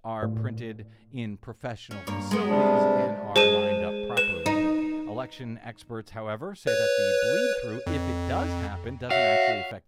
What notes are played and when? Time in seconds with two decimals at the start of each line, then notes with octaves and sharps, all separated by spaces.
0.22 A2
1.91 C#4
2.07 G2 A#3 C#5
2.31 G#3 B3
2.48 C3 G3 D4
3.36 G#3 C5 A5 D#7
4.17 B4 E7
4.46 D#4
6.67 B4 C#5
7.87 F2
9.11 F#4 C#5 E5 F5